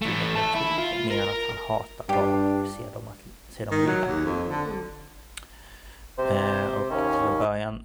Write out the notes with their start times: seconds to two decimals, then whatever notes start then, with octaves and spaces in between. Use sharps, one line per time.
0.02 E3 A3
0.35 E5 A5
0.55 E4
0.78 F4
1.10 A#4
2.09 G2 D4 F4 G4
3.71 D#3
3.87 F#3
4.07 D#2
4.25 F2
4.50 D3
6.18 C3 C5
6.90 D#2 C#4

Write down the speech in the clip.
det inget motiv mer än att han hatar barn och vill se dem, att, se dem lida. Mm. Eh, och till en början